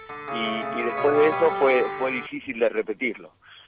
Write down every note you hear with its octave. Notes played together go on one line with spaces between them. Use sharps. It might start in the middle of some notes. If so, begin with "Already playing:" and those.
Already playing: A4
D3
C#3
A3
C#3
C#3
B4
B2 C#5
G3
C#5
G3 B4
G3 A4
A4
D3 G4
D3
D3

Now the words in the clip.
y, después de eso fue, fue difícil de repetirlo.